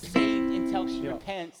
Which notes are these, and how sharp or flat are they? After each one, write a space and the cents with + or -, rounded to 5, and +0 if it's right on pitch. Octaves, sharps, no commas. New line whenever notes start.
C4 +15 E4 +0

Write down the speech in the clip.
saved until she Ja. repents.